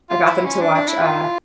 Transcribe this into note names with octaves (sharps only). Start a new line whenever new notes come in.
F4
E4
C#4
D4
D4
E4
F4